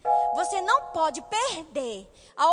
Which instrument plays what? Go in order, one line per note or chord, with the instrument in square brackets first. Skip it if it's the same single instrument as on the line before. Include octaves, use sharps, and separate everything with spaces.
[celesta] B4 D#5 F5 F#5 G#5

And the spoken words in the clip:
você não pode perder a